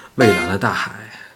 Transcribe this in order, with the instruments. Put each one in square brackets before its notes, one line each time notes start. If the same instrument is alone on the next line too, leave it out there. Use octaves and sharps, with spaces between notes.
[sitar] F4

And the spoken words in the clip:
蔚蓝的大海，